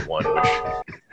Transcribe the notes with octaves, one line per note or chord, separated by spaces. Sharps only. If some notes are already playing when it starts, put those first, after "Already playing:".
G#4 A#4 C#5 A5
C#5 F#5 B5 D#6
D#5